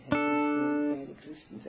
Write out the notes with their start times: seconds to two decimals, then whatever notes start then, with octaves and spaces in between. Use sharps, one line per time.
0.12 D4 A4